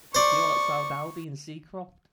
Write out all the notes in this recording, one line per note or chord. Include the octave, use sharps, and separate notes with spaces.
C5 D5 C#6